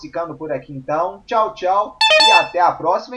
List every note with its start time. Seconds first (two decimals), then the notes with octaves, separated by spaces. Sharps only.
2.01 A5
2.10 D#5
2.20 A5